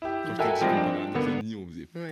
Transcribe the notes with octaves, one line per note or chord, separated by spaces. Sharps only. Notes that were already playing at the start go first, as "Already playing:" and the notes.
E4 G4
F#4 A4 A#4 E5 G5 G#5
F3 G3 G#3 C4 G4
D4
D3 A#3 B3